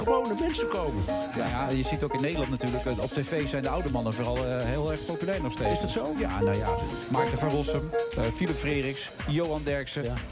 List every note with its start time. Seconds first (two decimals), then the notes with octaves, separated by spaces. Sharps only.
0.07 A#4 F5 A#5
0.33 D#4
0.58 A#4
0.83 D#4
1.08 C#4 D#5 G#5
1.34 C#4
1.59 C#4 D#5 G#5
1.85 G#4 D#5 G#5
2.10 G#4 F5 A#5
2.35 D#4 D#5 G#5
2.60 G#4 D#5 G#5
2.73 D#5 G#5
2.86 D#4 D#5 G#5
2.99 D#5
3.11 C#4 C#5 F5
3.28 C#5
3.36 C#4
3.45 D#5
3.62 A#4 C#5
3.79 C#5 F5
3.87 C#4
3.95 D#5
4.13 D#4 C#5
4.38 G#4
4.64 D#4
4.89 G#4
5.14 G#4
5.40 D#4
5.65 G#4 D#5 G#5
5.90 D#4
6.15 C#4
6.41 A#4
6.66 A#4 F5 A#5
6.92 F4
7.17 A#4 F5 A#5
7.38 F5
7.42 C#4 D#5 G#5
7.67 A#4 D#5
7.92 A#4 C#5 F5
8.18 D#4
8.44 G#4
8.69 G#4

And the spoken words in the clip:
gewone mensen komen. Ja, ja, je ziet ook in Nederland natuurlijk, eh, op tv zijn de oude mannen vooral eh, heel erg populair nog steeds. Is dat zo? Ja, nou ja. Maarten van Rossum, eh, Philip Frederiks, Johan Derksen.